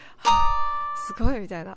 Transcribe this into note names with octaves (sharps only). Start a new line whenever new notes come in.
D5 A#5 D#6